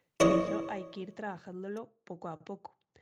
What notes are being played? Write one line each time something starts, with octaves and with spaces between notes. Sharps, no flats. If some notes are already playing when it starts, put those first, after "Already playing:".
E4 C#5 D#5